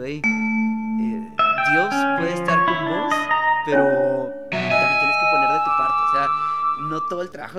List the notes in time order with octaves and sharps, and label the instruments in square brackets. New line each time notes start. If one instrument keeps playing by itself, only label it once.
[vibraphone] A3
[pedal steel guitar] E5
G5
C#4
F3
C#5
E4
D4
D#5
A#5
[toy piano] C#4 D4 C#5
[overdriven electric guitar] B2 F#3 [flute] E5
[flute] D#5 [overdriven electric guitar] G#5 [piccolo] E6
[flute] D6